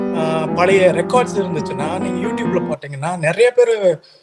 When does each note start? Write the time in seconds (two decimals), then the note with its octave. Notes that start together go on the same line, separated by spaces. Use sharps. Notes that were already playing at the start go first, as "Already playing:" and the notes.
Already playing: G3 B3
0.16 F#3
0.48 G2 E3
0.70 F3
0.92 G3
1.15 F3
1.36 F#3
1.49 G3
1.58 F#3
1.79 G2 E3 C4
2.01 B3
2.24 A#3
2.45 F3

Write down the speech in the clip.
பழைய ரெக்கார்ட்ஸ் இருந்துச்சுன்னா நீங்க யூடியூப்ல போட்டீங்கன்னா நிறைய பேர்